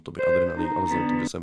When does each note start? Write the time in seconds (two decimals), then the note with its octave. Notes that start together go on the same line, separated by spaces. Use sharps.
0.19 C5
0.57 D#4
0.88 D3 B3